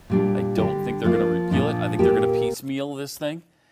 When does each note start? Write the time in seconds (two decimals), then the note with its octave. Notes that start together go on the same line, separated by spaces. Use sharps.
0.10 A#2 G3 D4
0.58 D3 G3 C4 G4
1.04 F3 A#3 F4
1.51 A#2 F3 D4
1.99 A#2 A#3 G4